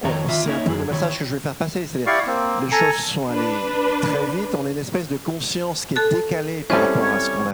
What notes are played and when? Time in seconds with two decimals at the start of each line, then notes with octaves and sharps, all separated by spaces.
0.04 F2 D#3 E4 C#5 A#5
0.28 D#3 F4 E5
0.46 A#3 D#4 E4 C#5
0.67 F#2 G#4
0.91 D#3 E4 C#5
2.06 E4 G4 D5 F5 C#6
2.27 A#3 C4
2.72 A4 G#5 A#5
3.32 D4 B4
5.96 A4 A5 F#6
6.70 G3 C4 C#4 E4 A4 C5
7.02 C#5